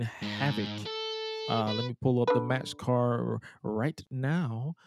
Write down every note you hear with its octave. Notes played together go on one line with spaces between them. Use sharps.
G#2
A4
B4
D3 B4